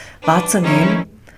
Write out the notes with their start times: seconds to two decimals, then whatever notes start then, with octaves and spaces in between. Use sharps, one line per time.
0.23 D4 B4
0.62 D#3 F3 C#4 D#4 E4